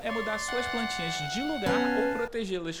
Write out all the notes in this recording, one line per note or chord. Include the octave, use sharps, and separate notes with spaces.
C#5 D5 C6
F#5
B3 C#4 B4 F5 A5